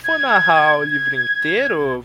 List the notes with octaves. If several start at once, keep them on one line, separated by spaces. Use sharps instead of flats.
G#6
G#6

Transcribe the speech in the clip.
for narrar o livro inteiro,